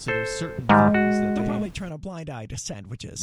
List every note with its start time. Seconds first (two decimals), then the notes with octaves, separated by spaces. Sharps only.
0.08 A4 C5
0.69 G#2 D#3 G3 G#3
0.94 F#4